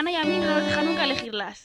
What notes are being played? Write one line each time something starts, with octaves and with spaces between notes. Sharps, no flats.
G3 D4 D#4 F4 F#4 D5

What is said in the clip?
Ana y a mí no nos deja nunca elegirlas.